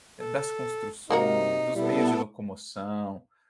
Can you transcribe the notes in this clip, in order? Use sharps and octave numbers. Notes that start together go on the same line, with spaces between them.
A4
C3 A#3 D#4 F#4 A#4
G3 B3 E4 A4